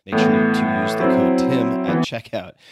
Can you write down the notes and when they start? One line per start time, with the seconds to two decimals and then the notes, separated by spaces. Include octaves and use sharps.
0.12 A2 E3 B3
1.00 F#3 C4 E4
1.88 E3 B3